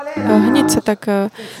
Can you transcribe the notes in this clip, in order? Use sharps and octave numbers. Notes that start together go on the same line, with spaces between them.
G#2 D#4
F#4
D#4
D#3